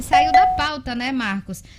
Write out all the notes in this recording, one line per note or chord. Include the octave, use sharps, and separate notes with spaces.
F#5
F#5